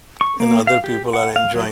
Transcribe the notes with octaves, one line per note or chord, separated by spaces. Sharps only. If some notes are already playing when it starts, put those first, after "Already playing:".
C#6
A#3
F5
G4
F#5
F5
F#3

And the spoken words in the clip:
and other people are enjoying.